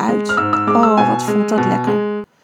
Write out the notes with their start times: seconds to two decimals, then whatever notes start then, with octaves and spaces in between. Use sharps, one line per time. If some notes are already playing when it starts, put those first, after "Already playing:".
0.08 G#3
0.29 F6
0.37 G#2 E6
0.53 E6
0.67 G#3 D6
0.83 E6
0.97 B2 G#5
1.28 G#3
1.58 B2
1.87 G#3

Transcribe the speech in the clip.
uit. Oh, wat voelt dat lekker.